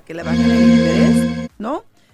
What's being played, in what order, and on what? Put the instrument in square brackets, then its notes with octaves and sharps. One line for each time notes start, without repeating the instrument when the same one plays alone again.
[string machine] E2 A#3 C5 G#6 C#7